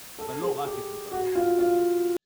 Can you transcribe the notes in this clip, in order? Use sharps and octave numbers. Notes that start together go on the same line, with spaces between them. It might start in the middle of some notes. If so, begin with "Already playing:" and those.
A4
G#4
G4
F#4
F4
F4